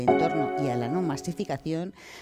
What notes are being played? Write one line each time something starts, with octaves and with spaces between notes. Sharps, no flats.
G#3 C#4 F#4 G#4 E5 F#5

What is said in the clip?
entorno y a la no masificación,